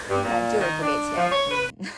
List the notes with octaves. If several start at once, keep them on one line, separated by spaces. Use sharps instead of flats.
G2
A#2
D#3
D4
F3
C#5
B4